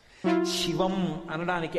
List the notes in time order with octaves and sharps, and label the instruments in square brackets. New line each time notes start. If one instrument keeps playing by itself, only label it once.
[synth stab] F#3 E4 F4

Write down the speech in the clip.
శివం అనడానికి